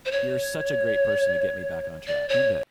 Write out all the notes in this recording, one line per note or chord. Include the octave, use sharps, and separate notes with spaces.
C5
C#5
D5
C#5